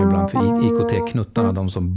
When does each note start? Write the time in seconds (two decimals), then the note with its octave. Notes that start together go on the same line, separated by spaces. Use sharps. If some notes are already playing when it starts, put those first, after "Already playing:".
Already playing: G3
0.35 C4
0.40 A#3
1.36 A#3